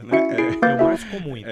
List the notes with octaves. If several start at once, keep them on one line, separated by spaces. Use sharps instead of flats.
C#4 E4 F#4 E5 C#7
E4 G#4 C7 D7
A#3 B4 F5 D6 G6 A6
E4 F#4 G#4 E5